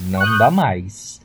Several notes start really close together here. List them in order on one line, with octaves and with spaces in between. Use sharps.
C#6 F#6 D#6 G6